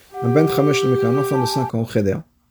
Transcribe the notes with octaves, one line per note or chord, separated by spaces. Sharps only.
G4 F#5
A5
G#5
A5